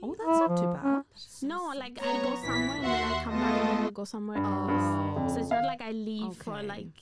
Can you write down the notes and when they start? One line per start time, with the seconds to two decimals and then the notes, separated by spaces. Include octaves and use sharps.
0.24 E4
0.49 F3
0.83 C#4
2.00 B3 C#5 A#5
2.43 A#1 E3 B6
2.80 D#2 F#4 E5 F#5 C6
3.30 G#3 A3 B3 F4 A4 D#5
4.35 G2
4.68 G2
5.16 F2
5.51 F5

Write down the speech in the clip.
Oh, that's not too bad. no, like I'll go somewhere and then I'll come back and then I'll go somewhere else. Oh. So it's not oh. like I leave for like